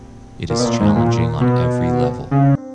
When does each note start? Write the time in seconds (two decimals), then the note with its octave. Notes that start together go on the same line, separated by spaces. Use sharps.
0.50 A#2
0.59 B2
0.65 A#2
0.80 G#2
0.95 A#2
1.41 B2
2.31 C#3